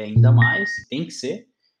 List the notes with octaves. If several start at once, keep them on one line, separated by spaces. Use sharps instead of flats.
A#2
A#6